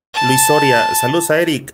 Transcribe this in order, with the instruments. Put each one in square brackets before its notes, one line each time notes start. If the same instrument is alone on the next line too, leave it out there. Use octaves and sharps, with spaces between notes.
[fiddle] A5